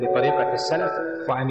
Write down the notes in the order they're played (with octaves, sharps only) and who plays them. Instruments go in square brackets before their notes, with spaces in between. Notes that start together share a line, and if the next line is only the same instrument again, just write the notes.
[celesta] F#4 A4 C#5 F#5
F#5
A5
E6
E4 B4 F#6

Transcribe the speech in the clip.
لطريقة السلف وأن